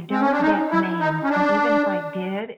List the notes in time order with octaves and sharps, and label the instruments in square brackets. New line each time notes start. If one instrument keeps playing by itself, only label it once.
[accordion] C4
C#4
D4
D#4
E4
D#4
C#4
D4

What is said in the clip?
don't get names. And even if I did,